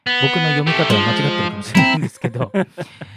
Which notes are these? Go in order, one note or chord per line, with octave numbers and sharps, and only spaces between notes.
B3
A3 G4
F3 G#3
C4 E4 A#5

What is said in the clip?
僕の読み方が間違ってるかもしれないんですけど